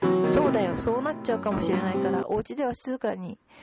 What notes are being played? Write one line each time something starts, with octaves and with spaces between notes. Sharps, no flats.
C3 E3 F#3
B2 D#3
A2 C3
F#2
F#2 A2
E3
G2
C3